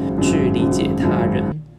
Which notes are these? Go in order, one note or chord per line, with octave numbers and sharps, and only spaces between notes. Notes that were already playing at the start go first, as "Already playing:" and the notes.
Already playing: G#1 F#2 C#3
G#1 F#2 C#3
G#1 F#2 C#3
G#1 F#2 C#3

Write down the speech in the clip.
去理解他人。